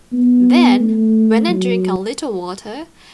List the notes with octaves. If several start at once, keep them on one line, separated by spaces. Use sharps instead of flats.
B3
A3
F#3